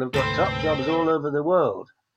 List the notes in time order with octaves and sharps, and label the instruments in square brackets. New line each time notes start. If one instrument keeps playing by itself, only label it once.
[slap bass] D2 G#2 C3 [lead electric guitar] C4 [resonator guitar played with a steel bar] A4 B4 C5